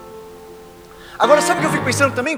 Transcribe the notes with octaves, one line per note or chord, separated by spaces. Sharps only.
F3 D#4 F4 A#4 D5
D3 D#3 F#3 G3 C#4
G#2